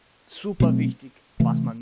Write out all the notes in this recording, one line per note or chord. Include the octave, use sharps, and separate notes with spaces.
B2 F#3 A3 C4
C3 E3 A3